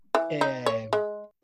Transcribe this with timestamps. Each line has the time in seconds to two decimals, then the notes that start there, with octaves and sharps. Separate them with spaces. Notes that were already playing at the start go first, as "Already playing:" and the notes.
0.15 E3
0.41 D#4
0.66 C#5
0.93 G#3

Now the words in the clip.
É,